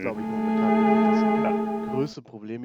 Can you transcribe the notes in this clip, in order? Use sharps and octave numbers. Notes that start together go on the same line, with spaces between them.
A3 G#4